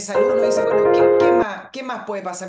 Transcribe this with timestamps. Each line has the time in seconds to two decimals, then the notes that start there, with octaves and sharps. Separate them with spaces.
0.15 G#4 C5
0.29 G#4 C5
0.42 A#4 D#5
0.57 A#4 D#5
0.71 G#4 C5
0.85 F4 A#4
0.99 G#4 C5
1.20 F4 A#4